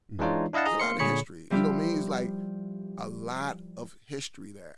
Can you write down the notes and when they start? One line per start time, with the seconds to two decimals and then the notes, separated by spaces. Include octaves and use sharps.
0.19 E3 G#3 D4 D#4 F4 C#5
0.53 D4 E4 D#5 F5 F#5 A5
0.66 G#4 D#5 A#5
0.80 A#3 F5 C6 C#7
0.99 A#2 D3 G#4 C#5 B5 C#7
1.50 F3 G3 E4 F4 G4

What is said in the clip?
Mhm. It's a lot of history. You know what I mean? It's like a lot of history there.